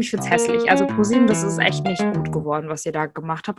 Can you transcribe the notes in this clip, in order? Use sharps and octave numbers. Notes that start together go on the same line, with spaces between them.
C2
A#3
A#3
C#4
A2
C4
E3
D2
F5
G#3
D#2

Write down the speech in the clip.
Ich finde es hässlich. Also ProSieben, das ist echt nicht gut geworden, was ihr da gemacht habt.